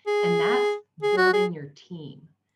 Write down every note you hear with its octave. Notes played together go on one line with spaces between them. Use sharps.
G#4
G#4
F#4
G#4